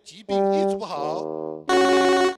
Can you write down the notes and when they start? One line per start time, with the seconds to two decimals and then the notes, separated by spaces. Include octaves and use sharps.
0.30 G3
0.96 D#2
1.69 C#4 F#4